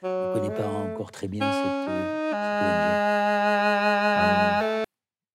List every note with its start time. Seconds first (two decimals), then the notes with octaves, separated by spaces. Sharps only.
0.03 F#3
0.50 A3
1.41 C#4
1.87 D#4
2.33 G#3
4.61 A3